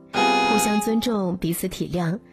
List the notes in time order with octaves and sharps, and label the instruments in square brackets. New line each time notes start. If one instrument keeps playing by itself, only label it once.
[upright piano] C2 C3 G3 B3 F4 [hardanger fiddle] G#4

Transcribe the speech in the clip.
互相尊重，彼此体谅。